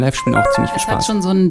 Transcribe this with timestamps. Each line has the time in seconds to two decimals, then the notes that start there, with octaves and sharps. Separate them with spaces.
0.17 C6
0.27 C5
0.36 F5
0.45 C#5
0.55 A5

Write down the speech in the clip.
Live-Spielen auch ziemlich viel Spaß. Es hat schon so einen